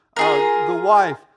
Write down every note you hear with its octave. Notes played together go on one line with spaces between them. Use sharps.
F4 G#4 A#4